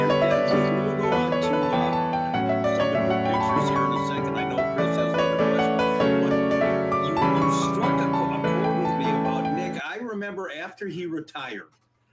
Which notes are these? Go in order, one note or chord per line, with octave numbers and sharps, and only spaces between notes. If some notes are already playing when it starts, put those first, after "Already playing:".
Already playing: D3 G3 B3 B4
C#5
E5
D5
D3 G3 B3 D5
A4
E3 B3 B4
C#5
A4
B4
A5
E3 B3 G5
A5
G5
A2 F#3 C#4 F#5
E5
D5
C#5
A2 F#3 C#4 E5
F#5
G5
B5
A5
C#6
D3 G3 C#4 B5
B5
C#6
B5
D3 G3 C#4
F#5
E5
E3 A3 C#4 D5
D5
B4
C#5
E3 A3 C#4 D5
F#5
B4
C#3 F#3 A3 C#4 C#5
D5
D5
C#3 F#3 A3 C#4 E5
D6
A5
C#3 E3 G3 C#4 B5
B5
C#6
D6
C#3 E3 G3 C#4 B5
A5
E3 A3 C#4 B4
G5
A5
E3 A3 C#4 A5
G5
G5